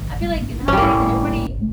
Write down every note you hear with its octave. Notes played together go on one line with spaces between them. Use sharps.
A2 G3 A#3 C#4